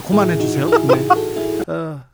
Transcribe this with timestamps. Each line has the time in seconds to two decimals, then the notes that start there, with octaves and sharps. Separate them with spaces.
0.12 A2 E3 E4 G#4
0.40 D#4 F#4
0.68 E4 G#4
0.95 E4 G#4
1.16 F#4 A4
1.36 E4 G#4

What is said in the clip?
그만해 주세요. 네. 어,